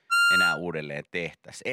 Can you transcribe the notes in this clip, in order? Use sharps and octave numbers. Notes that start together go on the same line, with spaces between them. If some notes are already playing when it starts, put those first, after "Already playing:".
F6